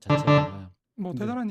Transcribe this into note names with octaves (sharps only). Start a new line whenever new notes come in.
D3
D3